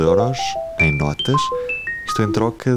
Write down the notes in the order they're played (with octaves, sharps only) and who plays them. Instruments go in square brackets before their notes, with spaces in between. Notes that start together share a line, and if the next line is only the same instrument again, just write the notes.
[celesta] B4
F5
G5
E5
D7
G7
C6
B4
E7
A#6
D#6
E4